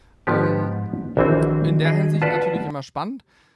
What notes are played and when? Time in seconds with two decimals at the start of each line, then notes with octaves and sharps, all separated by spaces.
0.27 G#2 F3 B3 G4
1.17 A#1 D#3 E3 C4 D4 F#4
1.85 G#4 D#5
2.22 F4 B4 D5 F#5 A5